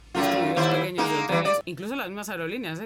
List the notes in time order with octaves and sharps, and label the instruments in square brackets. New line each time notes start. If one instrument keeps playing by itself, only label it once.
[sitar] F#2 A3 F4
D#2 E4 C5
G#3 A#3 D#4
E2 E3
D5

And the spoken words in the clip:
distribuidores pequeños de hoteles, incluso las mismas aerolíneas, ¿eh?